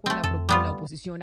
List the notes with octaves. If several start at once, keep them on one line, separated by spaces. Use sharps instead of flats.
A3 C4
F2 A4
G3 B3 F4